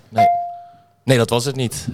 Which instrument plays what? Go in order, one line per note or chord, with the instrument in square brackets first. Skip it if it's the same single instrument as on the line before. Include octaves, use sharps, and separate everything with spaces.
[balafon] F5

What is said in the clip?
Nee. Nee, dat was het niet.